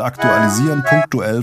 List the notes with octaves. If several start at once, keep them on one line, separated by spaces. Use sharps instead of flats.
E4 G#4 D#5 F#5
F#4
C#5 E5 G#5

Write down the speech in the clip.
aktualisieren, punktuell